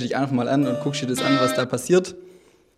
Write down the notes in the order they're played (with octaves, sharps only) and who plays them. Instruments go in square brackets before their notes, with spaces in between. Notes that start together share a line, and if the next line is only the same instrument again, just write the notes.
[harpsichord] D3 D5
[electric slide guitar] C4 [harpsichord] D#4 E4